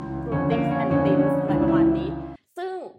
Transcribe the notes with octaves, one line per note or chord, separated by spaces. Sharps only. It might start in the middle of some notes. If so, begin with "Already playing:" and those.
Already playing: C#2 C#3 E3
F2 D3 C#4
A#3
C#4
F2 D3 C#4
D4
C#4
C#2 C#3 E3 D4
E4